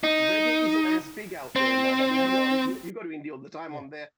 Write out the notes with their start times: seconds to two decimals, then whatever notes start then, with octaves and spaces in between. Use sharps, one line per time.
0.04 D#4
1.56 C4